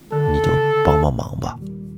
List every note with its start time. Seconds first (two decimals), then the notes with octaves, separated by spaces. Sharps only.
0.12 D3 A4
0.44 C#3